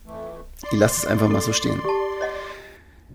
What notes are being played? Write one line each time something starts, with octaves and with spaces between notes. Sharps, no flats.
F2 E3 A3
D5 C6
A4
G4 A5
C#5 D#5 F#5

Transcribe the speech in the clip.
Ich lasse es einfach mal so stehen.